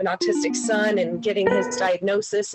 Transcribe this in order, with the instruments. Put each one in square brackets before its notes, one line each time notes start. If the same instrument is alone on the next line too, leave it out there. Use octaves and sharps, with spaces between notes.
[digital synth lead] F4
D4
B3
A#3
[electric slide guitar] A#4
[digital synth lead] B3 [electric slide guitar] B4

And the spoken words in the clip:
an autistic son, and getting his diagnosis